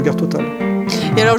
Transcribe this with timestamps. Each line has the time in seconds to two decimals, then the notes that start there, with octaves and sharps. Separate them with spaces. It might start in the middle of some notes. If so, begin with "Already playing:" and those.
Already playing: F3 A3
0.39 A#3 D4
0.60 G3 A#3
0.87 G3
0.92 F3 A3
1.02 D#3 G3
1.12 A#2 D3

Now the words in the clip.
guerre totale. Et alors